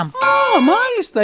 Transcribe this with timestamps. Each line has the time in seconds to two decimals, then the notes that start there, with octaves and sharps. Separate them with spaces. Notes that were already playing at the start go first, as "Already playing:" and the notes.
0.22 C#5 A5 C6 F6 D7